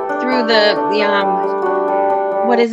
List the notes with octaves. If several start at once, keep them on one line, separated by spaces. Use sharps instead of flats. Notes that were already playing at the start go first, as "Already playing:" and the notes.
Already playing: A3 E4 G4 A4 B4
D4
A3
A3
D4
D4
G3
G3
D4 F#4
G4
G3 A4
D4
G3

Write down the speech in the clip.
through the the um what is